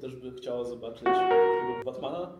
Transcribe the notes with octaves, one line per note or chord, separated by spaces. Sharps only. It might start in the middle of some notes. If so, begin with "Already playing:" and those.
F#4
A#4